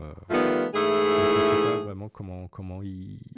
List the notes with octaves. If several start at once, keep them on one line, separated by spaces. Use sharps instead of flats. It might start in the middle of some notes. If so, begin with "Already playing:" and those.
D#3 F3 G3 A3 B3 F4
G#2 E3 A3 E4 G#4